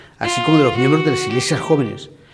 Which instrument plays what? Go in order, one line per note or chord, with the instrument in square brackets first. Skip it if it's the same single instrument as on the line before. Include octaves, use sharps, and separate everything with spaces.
[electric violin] F4
F#4
G4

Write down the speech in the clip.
así como de los miembros de las iglesias jóvenes.